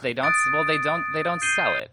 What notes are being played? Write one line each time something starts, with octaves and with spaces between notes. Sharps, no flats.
D#6 F#6 A6 D7
G6 C7 D#7 G7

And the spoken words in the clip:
They don't. Well, they don't. They don't sell it.